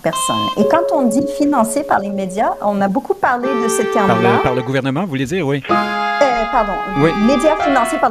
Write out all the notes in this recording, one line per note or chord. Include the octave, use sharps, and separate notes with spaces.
C5
G#4 C#5
G4 A4
G#3 F4 G#4 F5 G#5 D#6
G4 D6
F4 F#4 E5 F5 G5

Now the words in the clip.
personnes. Et quand on dit financé par les médias, on a beaucoup parlé de ce terme-là. Par, le, gouvernement, vous voulez dire, oui? Euh, pardon, oui. médias financés par